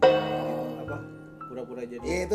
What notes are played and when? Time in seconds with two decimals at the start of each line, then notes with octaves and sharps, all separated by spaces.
0.02 D#3 F#4 C5 F#5 B5